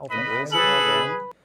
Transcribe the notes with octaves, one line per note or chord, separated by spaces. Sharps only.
B4 D#5 B5
G#4 A4 B4 F#7